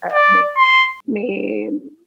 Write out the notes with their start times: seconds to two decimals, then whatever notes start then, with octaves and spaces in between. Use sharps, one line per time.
0.12 D5
0.57 C6